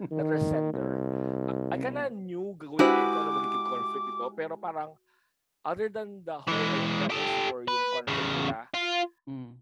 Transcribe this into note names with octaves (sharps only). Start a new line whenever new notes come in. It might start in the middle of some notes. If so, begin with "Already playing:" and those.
D#3
C2
G#3 D4 E4 F#4 G4 B4 C5 D6
E3 G#3
G4 A4
B4
E2 C#3
F4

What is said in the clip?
letter sender. I, I kinda knew going in kung ano magiging conflict ito pero parang other than the whole premise or yung conflict nila Mm.